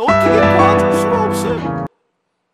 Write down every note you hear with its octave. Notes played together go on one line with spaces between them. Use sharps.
G2 E5
E3 B3
D5
G2 E5
E3 B3 C#6
G2
E3 B3
G2
E3 B3
E2
C#3 E3 A#3 C#4